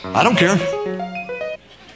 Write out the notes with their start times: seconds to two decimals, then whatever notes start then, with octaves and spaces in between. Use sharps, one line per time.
0.04 F#2
0.21 A2
0.35 C#5
0.61 C#5
0.73 G#4
0.86 F#3
0.99 F5
1.15 D#7
1.29 B4
1.41 D#5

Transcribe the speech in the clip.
I don't care.